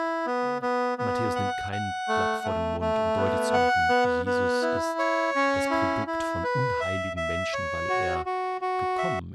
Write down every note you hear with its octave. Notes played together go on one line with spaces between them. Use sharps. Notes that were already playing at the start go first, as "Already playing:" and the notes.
Already playing: E4
B3
B3
B3
F#5
F#5
A3
A3
A3
B3
F#5
B3
B3
E4
C#5
C#4
E4
E4
B4
E5
E5
C#5
F#4
F#4
F#4
E5